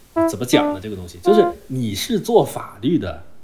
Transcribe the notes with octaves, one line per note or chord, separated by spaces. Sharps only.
E4
D4
F4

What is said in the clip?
怎么讲呢？这个东西就是你是做法律的，